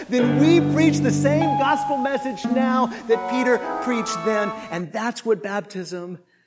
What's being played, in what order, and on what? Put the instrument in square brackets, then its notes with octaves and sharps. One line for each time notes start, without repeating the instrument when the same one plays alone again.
[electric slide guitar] G2 D3 D4 A#4 B4
G#5
A#3
[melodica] F#3 B4 F#5
C4 D#4 E4 G#4
A4 D6
A3 A4 C#6 E6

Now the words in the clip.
Then we preach the same gospel message now that Peter preached then. And that's what baptism